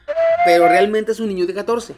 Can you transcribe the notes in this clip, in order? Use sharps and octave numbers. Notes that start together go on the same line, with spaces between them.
D5
E5
F5
F5